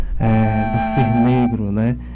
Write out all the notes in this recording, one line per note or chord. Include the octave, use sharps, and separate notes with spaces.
A3 G5